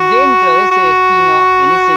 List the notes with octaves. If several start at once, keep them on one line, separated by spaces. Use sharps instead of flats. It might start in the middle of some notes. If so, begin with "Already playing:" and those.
Already playing: F#4
F#4